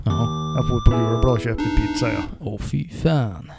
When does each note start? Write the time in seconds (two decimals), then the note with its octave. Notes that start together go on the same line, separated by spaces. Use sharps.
0.10 D#2 D6
0.91 B3 E4 G#4
1.58 D4 D#4